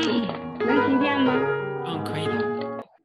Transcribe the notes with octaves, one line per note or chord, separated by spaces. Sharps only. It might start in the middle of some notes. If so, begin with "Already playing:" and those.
Already playing: A#2 A#4
C#4
E2
E2
A#3 G#4
A#4
G#2 B4
B4
G#2
C#5
C#4 B4
C#3 A#4
G#4
C#3 A#4
G3
B3
G#2
G#3
A#2 G#4
A#2
C#4